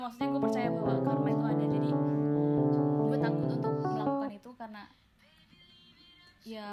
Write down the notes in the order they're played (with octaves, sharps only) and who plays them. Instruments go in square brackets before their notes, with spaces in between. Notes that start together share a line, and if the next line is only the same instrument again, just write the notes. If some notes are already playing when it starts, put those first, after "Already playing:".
[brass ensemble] C#3 [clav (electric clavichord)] C#4
[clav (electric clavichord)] A3
[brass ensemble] C3
[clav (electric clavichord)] E3
[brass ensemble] C#3
[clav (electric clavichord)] C3
[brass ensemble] D3 [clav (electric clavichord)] C#4
[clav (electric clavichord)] A3
E3
C3
C#4
A3
E3
C3
C#4
A3
E3
C3
[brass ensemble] D3 [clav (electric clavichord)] A4
[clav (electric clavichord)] F#4
C#4